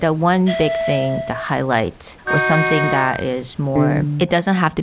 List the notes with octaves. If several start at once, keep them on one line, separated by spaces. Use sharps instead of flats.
E5
D#4 F#4 G6
D3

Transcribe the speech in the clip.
That one big thing, the highlight, or something that is more, it doesn't have to